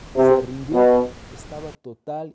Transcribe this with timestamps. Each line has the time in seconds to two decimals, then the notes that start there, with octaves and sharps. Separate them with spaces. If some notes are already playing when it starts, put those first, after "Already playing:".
0.16 C3
0.73 B2